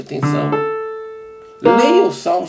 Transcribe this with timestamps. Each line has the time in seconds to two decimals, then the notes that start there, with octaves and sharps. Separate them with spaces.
0.22 D3
0.52 A4
1.65 A#3